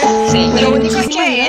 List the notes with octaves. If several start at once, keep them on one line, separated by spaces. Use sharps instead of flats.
A3 G#5
D#2
A3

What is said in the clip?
Sí, Bueno, lo único es que gracias.